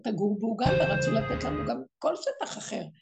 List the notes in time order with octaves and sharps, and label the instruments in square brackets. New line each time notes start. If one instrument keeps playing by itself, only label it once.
[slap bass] C#3 E3 G3 [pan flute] C5
[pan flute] G#4
[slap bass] G#1
D#2 G#2 D3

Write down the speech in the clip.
תגור באוגנדה, רצו לתת לנו גם כל שטח אחר.